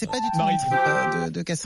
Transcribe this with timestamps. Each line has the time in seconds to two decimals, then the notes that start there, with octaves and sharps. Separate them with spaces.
0.08 A5
0.24 G5
0.71 F3 C4 G4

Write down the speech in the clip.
c'est pas du tout Marie. mon trip euh, de, de.